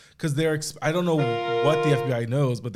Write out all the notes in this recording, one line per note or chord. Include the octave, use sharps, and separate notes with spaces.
F4 A#4